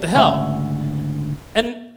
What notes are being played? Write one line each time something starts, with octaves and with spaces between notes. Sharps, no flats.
D2 G#2 C#3 E5